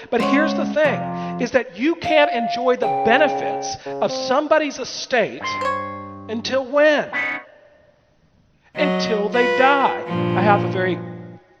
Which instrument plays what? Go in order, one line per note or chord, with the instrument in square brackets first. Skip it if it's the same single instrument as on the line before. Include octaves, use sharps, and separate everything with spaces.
[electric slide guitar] G#3 C#4 F#5 [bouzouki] C5 C#5
[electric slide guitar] F2 F5 [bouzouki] C3
[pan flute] F5
[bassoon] C#3 [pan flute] G5
[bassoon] C#3
C4
[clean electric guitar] G2 C6
[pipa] C5 C#5
[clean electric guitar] B3 C#4 D#4
[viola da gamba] F#3 D#5
F4 B4
G2 A#2 F3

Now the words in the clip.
But here's the thing is that you can't enjoy the benefits of somebody's estate until when? Until they die. I have a very